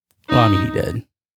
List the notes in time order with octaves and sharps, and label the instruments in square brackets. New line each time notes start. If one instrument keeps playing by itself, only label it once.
[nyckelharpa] D#4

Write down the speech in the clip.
Well, I mean, he did.